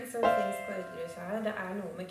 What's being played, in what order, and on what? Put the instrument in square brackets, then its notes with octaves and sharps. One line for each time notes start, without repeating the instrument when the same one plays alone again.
[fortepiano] C5 D5 E5 F5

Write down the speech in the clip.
litt sånn finsk ordrus her. Det er noe med